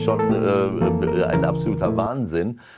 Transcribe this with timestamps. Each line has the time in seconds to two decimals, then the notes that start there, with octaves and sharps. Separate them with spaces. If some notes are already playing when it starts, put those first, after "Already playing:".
Already playing: A2 E3 A#3 A4
0.10 A#4
0.19 A4
0.29 A#2 A3 E4 G4
0.81 F2 E3 A#3 A4
1.07 A#4
1.33 C#2 C#3 E3 A#4
1.85 A#2 A3 E4